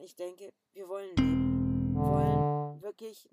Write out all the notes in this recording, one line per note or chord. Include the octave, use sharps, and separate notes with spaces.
E1 C4
D3